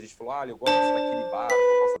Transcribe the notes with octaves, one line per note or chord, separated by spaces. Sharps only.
D4 C5 A5
B4 B6